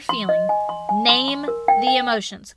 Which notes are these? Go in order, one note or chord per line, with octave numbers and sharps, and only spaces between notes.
C6
D#5
G#5
C6
G#5
C6
C6
A#4
G5
G5